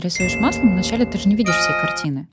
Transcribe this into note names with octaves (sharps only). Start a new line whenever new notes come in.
A1 D#2 C7 E7
F3 D#5 G#5 F6 D7